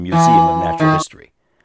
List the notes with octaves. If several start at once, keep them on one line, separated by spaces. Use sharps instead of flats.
E3
D#3